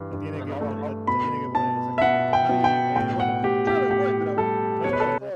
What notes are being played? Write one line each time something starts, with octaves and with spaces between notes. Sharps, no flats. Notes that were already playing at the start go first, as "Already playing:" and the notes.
Already playing: G2 E3
G2
A3
B2 B5
B2 A5
E5
B2 F#5
G5
B2
G5
A2 G5
F#5
A2 G4
G4
A2 G4
G3 A4
B2 C#5
B4
A4